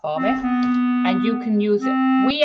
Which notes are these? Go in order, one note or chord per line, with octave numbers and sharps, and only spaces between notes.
C4
B3
C4